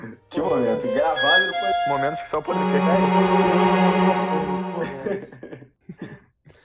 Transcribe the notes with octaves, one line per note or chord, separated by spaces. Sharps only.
B4
C5
G#6
F5
F#3 G3 F#4 G#4 A#4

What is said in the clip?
Que momento. Gravado no podcast. Momentos que só o podcast proporciona. orgulhoso de alguma Exatamente. coisa, que momento.